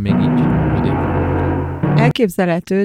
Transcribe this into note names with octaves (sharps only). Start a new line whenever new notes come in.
C3 D#3 F#3 B3
G#1 C#2 B2 D#3
F1 C#3
D3 D#3 F#3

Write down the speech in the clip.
még így odébb van? Elképzelhető,